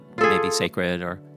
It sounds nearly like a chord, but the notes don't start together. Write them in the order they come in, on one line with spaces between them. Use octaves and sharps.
F4 A4 G#4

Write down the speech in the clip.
maybe sacred or